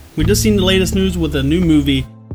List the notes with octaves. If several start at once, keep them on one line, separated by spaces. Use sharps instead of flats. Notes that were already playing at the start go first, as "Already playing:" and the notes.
D1 A1